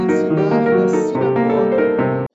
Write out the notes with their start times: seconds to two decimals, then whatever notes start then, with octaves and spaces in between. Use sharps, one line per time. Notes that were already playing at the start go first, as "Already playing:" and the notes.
Already playing: F#3 A#3
0.09 D#4 A#4
0.30 D#3
0.37 G4
0.51 A#3
0.66 A#4
0.72 F#3
0.93 D#4 A4
1.15 C3
1.21 G4
1.36 A#3
1.50 A4
1.56 G3
1.72 C5
1.78 D#4 A#4
1.99 C3